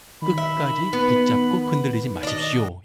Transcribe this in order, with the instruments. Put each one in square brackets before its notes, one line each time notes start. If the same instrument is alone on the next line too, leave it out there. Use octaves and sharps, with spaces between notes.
[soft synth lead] D#3 [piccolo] B5
[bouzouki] E5
B3
D4 D#5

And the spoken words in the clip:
끝까지 붙잡고 흔들리지 마십시오.